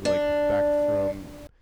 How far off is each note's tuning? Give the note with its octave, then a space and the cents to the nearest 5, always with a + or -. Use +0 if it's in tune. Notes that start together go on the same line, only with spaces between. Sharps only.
D4 +0